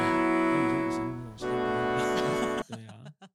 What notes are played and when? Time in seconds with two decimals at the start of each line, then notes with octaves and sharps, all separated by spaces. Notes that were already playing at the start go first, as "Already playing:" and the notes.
Already playing: F#3 B3 E4
1.41 B2 A3 D4 F#4